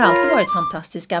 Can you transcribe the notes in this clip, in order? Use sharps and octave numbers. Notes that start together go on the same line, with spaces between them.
F4 A#4 C#5 B5
C6
D6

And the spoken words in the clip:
alltid varit fantastiska.